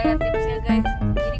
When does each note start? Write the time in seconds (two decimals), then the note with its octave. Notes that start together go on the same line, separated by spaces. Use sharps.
0.04 D#4
0.21 E5
0.34 A4
0.69 A3
0.85 G5
1.01 G#2
1.17 D5